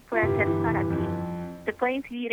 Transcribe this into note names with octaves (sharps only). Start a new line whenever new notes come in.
F4
G1 E4 G4
E3
G1
F2